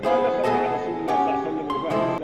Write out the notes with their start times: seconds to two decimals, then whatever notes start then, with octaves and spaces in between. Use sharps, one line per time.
0.03 B3 E4 G#4 C5
0.44 B3 G#4 A4 D#5 A5
1.08 C#4 G4 F#5
1.70 C6
1.90 C3 F3 G3 G#3 E4 A4